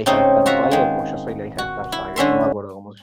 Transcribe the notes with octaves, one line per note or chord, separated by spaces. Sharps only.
C#3 A3 C4 D#4 C5
F4 F#4 E5 A#5
D#3 G#3
F#4
E4
D3 C#4 E5 C6